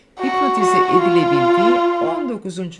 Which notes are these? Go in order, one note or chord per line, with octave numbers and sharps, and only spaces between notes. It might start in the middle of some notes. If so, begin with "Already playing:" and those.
F#4
F#4
F4